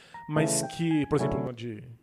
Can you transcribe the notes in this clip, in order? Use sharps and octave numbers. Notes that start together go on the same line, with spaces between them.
A#5
C#3 E3 A3 A5
G5
G#5
D3 F#3 A3 C#4 E4 G#5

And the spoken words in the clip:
mas que, por exemplo, uma de